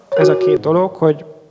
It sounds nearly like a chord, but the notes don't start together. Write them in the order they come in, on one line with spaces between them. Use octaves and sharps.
C#5 A#4 F#4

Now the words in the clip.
Ez a két dolog, hogy